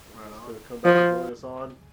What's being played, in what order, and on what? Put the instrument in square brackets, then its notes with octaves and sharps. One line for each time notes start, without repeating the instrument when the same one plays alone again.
[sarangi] F3